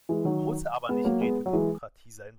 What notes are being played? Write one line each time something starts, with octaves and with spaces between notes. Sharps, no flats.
E3 G#3
D#3 F#3
G#3 B3
F#3 A#3
G#3 B3
F#3
E3 G#3